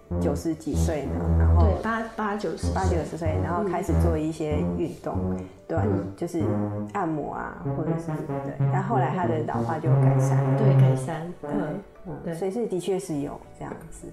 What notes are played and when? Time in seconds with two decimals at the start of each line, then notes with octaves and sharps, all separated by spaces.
0.11 F2
0.73 E2
1.04 E2
1.14 F2
1.23 E2
2.63 F2
2.83 F2
3.25 F#2
3.88 E2
4.51 F2
5.15 F#2
5.77 G2
6.40 G#2
7.65 C#3
7.86 E3
8.08 D#3
8.29 C#3
8.60 C#3
8.92 C3
9.23 A#2
9.54 A#2
9.86 C3
9.93 C#3
10.01 C3
10.08 C#3
10.16 C3
10.23 C#3
10.30 C3
10.38 C#3
10.45 C3
10.52 C#3
10.60 C3
10.67 C#3
10.74 C3
11.43 D3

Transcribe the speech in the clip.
九十几岁了，然后对八八九十八九十岁，然后开始做一些运动，嗯、对，嗯、就是按摩啊，或者是对，但后来他的老化就改善了。对，改善。对，嗯，对，所以是的确是有这样子。